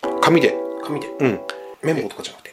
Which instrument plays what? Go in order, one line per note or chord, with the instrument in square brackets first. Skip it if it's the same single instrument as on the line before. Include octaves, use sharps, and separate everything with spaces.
[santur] B3 C#4 E4 G4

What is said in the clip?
紙で。紙で。うん。綿棒とかじゃ